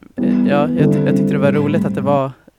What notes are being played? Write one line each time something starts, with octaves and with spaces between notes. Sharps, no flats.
E3 G3 B3
E3 G3 B3
D3 G3 C4 E4
D3 G3 C4 E4
A2 G3 C4
A2 G3 C4